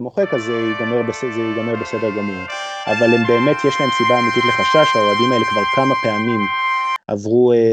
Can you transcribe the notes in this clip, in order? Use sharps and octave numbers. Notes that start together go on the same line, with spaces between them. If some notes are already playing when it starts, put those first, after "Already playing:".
A3 F4 A4 D5
A4 D5
C5 F5
D5 G5
F5 A5
C4 F4 G5 C6
C4 F4 G5 C6